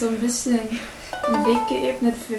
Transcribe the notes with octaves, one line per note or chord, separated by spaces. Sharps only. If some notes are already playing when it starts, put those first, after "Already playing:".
F#5
D5
D4
B4
A4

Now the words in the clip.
so ein bisschen den Weg geebnet für,